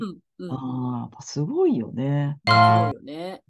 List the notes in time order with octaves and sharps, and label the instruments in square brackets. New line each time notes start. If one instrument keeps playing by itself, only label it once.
[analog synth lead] A2 [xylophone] F5 C6 F6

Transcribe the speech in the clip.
うん。うんああ、やっぱすごいよね。うん。すごいよね。